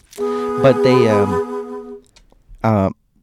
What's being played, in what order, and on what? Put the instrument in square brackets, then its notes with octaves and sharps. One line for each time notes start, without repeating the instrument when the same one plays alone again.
[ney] B3 [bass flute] G#4